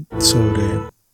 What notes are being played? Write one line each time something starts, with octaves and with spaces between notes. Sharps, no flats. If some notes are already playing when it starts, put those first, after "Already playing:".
A#1 E2 A2 A4 B4